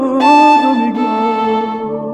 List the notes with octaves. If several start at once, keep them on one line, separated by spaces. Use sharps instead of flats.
A5
A4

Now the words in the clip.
و می‌گفت.